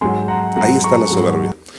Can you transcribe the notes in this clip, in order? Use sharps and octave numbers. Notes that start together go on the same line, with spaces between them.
G#2 F#3 G#5 C6
F#5 A#5
G#2 F#3 F#5 A#5
A#5 C#6
G#2 F#3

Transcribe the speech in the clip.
Ahí está la soberbia.